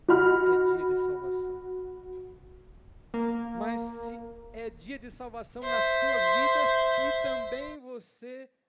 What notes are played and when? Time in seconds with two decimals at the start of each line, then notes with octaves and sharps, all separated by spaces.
0.08 F#4 D#5 B5 F6
3.14 A#3
5.63 C5 E5